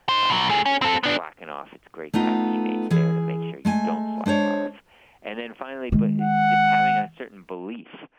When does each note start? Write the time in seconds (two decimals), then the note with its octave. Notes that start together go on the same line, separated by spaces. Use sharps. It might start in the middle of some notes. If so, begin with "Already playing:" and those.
0.09 D#4 C5
0.30 B2 F#3
0.49 A3 G#4
0.66 C#4
0.82 C4 A4
1.04 B3 D4
2.14 A3 B3 D#4 F4
2.90 E3 G#4
3.65 G#3 A3 G#5
4.26 G#3 D4 C5 C#5
5.92 D#3 G#3
6.22 F#5